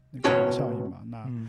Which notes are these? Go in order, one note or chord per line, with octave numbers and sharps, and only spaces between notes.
C#2 B2 C#4 F#4 C#5 A5